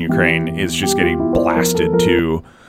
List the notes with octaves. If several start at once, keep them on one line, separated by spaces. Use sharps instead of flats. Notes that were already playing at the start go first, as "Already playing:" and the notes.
Already playing: E2
E3 G4
E2
G3 G4
F4
E2 E4
C5
D5
F3 A#4
A4
F3 A#4